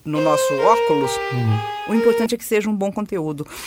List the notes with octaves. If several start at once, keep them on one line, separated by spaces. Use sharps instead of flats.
C5
A#4
G4
G#4
A#4